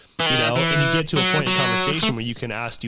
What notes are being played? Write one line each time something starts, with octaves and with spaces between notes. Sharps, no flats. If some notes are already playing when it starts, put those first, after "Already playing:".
E3
D#3
E3
F#3
F#3
A3